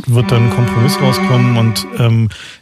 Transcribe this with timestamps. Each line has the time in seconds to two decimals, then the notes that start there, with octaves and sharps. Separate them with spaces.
0.20 G3 F#4